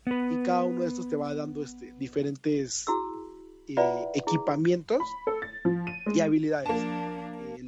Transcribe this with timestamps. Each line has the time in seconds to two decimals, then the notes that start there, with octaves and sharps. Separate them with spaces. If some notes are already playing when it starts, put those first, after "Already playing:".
0.07 B3 B4
2.87 E4 F#4 G#4 E6
3.77 E4 F4 B4 D5 E5 F#5
4.27 E4 G#4
5.00 B5
5.27 A4
5.42 A6
5.65 F3
5.87 D#7
6.06 G#3
6.66 F3 A#3 D4 A5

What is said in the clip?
y cada uno de estos te va dando este, diferentes eh, equipamientos y habilidades. El